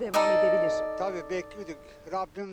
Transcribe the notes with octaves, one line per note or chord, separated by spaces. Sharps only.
D#4 A4 D5 D#5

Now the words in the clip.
devam edebilir. Tabii bekliyorduk. Rabbim